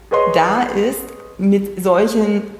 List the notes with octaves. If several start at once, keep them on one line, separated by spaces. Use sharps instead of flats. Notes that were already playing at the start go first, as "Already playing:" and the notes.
G#4 A#4 B4 C#5 D#5 C6